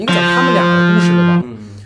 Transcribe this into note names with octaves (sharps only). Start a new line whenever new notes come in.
F3